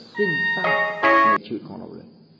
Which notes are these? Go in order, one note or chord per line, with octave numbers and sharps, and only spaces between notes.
A#5
G#4 C#5 D#5
C#4 E4 G#4 C#5 D#5